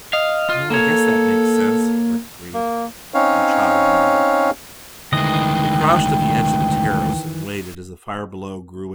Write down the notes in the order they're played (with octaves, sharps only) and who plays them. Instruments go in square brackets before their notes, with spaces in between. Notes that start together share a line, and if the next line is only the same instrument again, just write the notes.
[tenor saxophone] D#5 [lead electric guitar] F5
[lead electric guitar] F4
[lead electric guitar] A#3 C#5 [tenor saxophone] A4
[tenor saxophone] A#3
[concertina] C4 C#4 D#4 C#5 F5
[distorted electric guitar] D2 G#3 [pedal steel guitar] D#3 E3 D#5 [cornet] G5